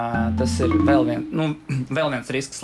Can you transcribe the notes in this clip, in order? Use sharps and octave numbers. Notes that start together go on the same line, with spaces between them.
F2 A3
A#3
E4
D#4
D4
D#4